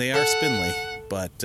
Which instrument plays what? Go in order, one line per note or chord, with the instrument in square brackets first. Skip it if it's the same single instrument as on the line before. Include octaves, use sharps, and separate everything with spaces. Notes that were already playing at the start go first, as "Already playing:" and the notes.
[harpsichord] A4 [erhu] F#5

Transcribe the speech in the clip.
they are spindly but